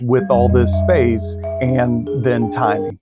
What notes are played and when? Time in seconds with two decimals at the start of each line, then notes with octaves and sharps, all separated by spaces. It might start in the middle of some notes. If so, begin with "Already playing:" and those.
0.18 G3
0.34 F2
0.49 D#5
0.73 E5
0.96 G#4
1.44 E5
1.66 D4
2.07 G#4
2.24 D4
2.42 G5
2.64 A#4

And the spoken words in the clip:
with all this space? And then timing